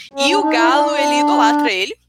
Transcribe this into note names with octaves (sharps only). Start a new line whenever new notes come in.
C#4
D4
D#4
E4
D4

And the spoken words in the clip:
E o Galo, ele idolatra ele.